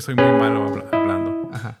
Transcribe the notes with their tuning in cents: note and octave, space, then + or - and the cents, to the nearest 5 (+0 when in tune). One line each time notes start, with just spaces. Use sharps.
C#4 +0 G#4 -35 B4 +10
E4 +0 D#5 +0